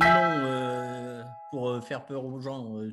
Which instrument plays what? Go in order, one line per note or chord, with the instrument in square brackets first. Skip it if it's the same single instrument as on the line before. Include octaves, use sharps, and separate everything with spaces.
[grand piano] E5 G#5 [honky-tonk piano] E6 G6 B6